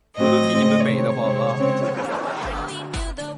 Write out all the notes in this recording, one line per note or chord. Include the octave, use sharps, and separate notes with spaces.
A2 F#3 C4 D#5
A2 G#3 C4
C3 D#3 G#3 C4 C#5
C3 D#3 G#3 C4
C#3 G#3 C4